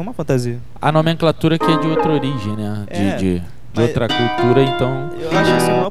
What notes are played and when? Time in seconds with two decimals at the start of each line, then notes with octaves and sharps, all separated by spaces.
1.60 C4 D4 D#4 A4 C5 D#5 A5 A#5
1.96 A#4 G#5
4.09 D#4 F#5 B5 D6
4.38 F4
4.66 F5
5.31 E3 G3 D#4
5.47 B2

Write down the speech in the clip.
uma fantasia. A nomenclatura que é de outra origem, né? De, É, de, de outra cultura, então. Eu acho que assim, o maior